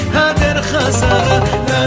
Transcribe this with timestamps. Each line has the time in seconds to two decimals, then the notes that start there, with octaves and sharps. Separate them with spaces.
0.31 D#3
0.41 F3
0.86 G#3
0.94 A#3
1.02 D#3 D#4
1.11 G3 G4
1.19 F3 F4
1.30 G3 G4
1.41 G#3 G#4
1.53 G#3 G#4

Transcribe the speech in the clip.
הדרך חזרה. לה